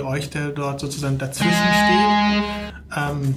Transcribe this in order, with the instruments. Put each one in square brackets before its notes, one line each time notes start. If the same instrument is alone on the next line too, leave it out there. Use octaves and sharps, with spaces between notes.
[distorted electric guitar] G#3